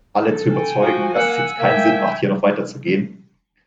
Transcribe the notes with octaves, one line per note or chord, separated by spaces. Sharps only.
A4
G5 G#5
F3 F#4 G5
A#3 F#5 E6
A#3 E5 G5 G#5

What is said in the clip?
alle zu überzeugen, dass es jetzt keinen Sinn macht, hier noch weiter zu gehen.